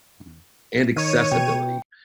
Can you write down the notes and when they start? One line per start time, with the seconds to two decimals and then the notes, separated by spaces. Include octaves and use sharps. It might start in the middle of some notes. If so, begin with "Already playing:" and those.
0.96 D#3 C#5 D#7
1.32 B2 G5